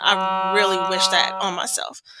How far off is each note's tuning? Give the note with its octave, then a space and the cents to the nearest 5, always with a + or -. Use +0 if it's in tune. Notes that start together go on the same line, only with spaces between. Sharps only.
F#3 +45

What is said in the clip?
I really wish that on myself